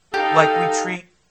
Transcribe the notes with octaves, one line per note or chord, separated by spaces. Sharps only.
D#4 G4 A4 F5